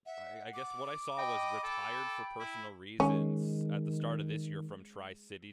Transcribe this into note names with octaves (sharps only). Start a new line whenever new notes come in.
E5 F#5
D6
D#5 G5 B5
A4 G5
E4
D#3 G#3 C#4